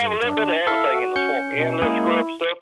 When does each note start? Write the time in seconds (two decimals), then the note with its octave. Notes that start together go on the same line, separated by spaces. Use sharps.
0.23 D4
0.67 E4 A4 E5 F5
0.93 F#4
1.16 C#4 G6 C#7
1.54 B2
1.82 G#3 A#3 E4 G#4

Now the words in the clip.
have a little bit of everything in the swamp. You have little scrub stuff,